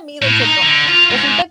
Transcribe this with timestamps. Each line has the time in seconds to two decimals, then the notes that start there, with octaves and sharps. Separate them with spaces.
0.22 A2
0.42 D#4
0.62 D3
0.88 F4
1.11 G#2